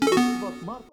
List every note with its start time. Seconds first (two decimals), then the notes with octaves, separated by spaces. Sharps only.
0.02 C#4
0.07 A4
0.12 F#4
0.17 B3